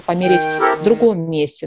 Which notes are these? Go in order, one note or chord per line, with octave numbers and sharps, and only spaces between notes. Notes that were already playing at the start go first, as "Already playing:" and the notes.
D#3 G5
C4 E4 G4 A4 A#4
D#3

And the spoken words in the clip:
померить в другом месте.